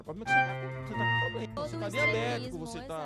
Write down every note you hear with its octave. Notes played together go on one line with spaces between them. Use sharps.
C3 G5
A#2 A#5
A2
A#2
A#2 D3 C6